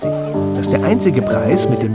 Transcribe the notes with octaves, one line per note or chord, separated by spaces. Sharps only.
D3 D#5
G2
G2
G2
D#5
A2 D5
G4
A2